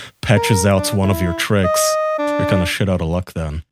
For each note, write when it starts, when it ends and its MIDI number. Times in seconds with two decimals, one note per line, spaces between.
0.36 0.63 70
0.77 0.94 62
1.03 1.40 64
1.64 2.18 75
2.19 2.68 62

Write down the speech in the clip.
patches out one of your tricks, you're kind of shit out of luck then.